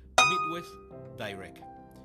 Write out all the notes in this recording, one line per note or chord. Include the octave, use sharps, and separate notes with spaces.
D#6